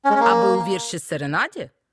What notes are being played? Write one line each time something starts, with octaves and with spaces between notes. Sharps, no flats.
C#4
G#3
C#4
A#3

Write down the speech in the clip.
Аби у вірші серенаді